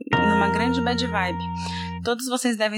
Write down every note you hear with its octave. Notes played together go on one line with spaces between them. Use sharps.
C2 F2 A#4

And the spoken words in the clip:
numa grande bad vibe. Todos vocês devem